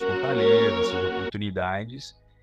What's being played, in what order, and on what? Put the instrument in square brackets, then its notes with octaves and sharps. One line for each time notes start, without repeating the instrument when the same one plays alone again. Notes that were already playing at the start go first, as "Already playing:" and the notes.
Already playing: [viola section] F#3 A#3 C#4 F#4 A#4
A#4 C#5
F#3 A#3 C#4 F#4 A#4